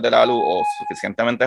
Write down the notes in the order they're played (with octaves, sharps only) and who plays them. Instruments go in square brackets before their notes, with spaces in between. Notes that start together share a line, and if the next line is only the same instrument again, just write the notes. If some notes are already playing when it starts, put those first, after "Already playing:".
[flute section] G#5